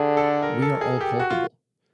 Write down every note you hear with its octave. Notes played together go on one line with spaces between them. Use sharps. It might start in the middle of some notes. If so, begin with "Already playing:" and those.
Already playing: D3 G4 G#4
A4
A#4
A4
G#4
G4
F#4
F4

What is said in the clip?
We are all culpable.